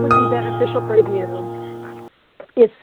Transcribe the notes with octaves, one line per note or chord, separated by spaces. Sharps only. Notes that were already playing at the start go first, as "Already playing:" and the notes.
Already playing: A#2 A#3
D#6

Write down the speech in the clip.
would be beneficial for you is